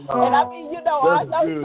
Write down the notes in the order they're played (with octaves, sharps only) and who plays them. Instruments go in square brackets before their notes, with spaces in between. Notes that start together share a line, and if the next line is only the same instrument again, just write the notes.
[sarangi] B3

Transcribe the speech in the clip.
And I mean, you know, That's I know good.